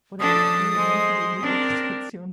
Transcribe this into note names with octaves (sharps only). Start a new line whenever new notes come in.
F3 D4 A4 D#6
G#3 C5
C4 D4 A#4